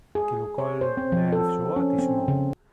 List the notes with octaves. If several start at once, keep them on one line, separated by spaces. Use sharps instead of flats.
G#4
C#5
C5
C4
F3
A4
C#4
C4
C#3